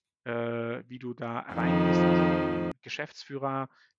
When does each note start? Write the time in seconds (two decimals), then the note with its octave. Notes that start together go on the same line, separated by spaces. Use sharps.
1.54 F2 D#3 F3